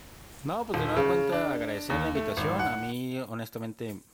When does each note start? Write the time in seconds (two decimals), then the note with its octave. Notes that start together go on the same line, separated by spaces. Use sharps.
0.74 D#1
0.97 C#3
1.32 D4
1.90 D#2
2.15 A3
2.37 G#1
2.59 F#5